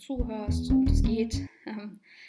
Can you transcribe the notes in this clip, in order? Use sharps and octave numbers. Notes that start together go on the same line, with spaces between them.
B3
E2
C4
D#1
A#3
F#2